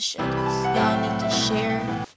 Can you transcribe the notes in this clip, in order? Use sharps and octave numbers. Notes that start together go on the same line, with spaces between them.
C2 C3 E3 G3
B5
A5
F#5
A2 F#3 A3 C4 G5
G5
F#5
E5
C2 B2 A3 E4 F#5
G5
G5
A2 E3 B3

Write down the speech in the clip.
share this. Y'all need to share.